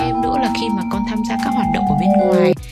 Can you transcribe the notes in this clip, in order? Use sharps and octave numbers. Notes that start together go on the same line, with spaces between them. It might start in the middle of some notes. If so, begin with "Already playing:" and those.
Already playing: E4 G5
B3
A#3
A#3
A#3
A#3
G#3 G5
G#3
G3 F#5
F5
G3
D5
F#4 C5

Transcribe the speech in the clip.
thêm nữa là khi mà con tham gia các hoạt động ở bên ngoài